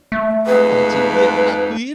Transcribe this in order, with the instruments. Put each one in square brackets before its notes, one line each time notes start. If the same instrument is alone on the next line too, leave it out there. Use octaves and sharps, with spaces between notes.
[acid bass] A3
[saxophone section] F2 G#2 [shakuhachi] B4